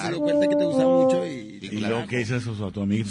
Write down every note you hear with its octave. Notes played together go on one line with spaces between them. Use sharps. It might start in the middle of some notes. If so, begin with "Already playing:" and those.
D4
C4